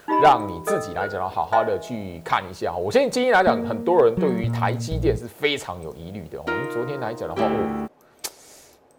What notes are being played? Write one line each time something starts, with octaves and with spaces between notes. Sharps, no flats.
D#4 F4 G4 D#5 B5
A4 D#5 G5 E6
B4 C5
C5 D#5 E5 G#5 C6
A#3
F#3
A#2
A#1
D#4 F4 A#4
D2 E4 G4